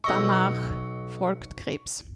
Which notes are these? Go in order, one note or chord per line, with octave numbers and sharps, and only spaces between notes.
B1 D#5 E5 C#6